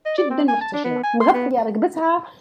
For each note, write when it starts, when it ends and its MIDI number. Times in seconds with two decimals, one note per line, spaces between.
0.06 0.17 75
0.18 0.30 74
0.30 0.43 60
0.48 0.59 80
0.61 0.69 81
0.73 0.82 62
0.84 1.00 59
1.03 1.15 80
1.21 1.30 84
1.34 1.48 59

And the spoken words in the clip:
جدا محتشمة. مغطية رقبتها